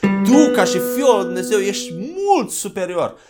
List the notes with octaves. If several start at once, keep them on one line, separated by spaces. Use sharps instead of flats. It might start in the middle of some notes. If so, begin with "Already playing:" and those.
G3
B3